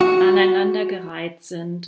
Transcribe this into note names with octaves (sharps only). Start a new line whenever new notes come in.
F#4